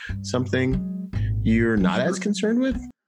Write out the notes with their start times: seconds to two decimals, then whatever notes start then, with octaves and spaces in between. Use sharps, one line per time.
0.09 G2
0.71 F#3 G#3
1.13 G#1 A#2
1.77 F#3 G3
2.71 A#3 B3